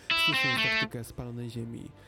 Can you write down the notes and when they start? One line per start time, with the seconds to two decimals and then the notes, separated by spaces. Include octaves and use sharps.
0.11 E4
0.34 C4
0.58 A3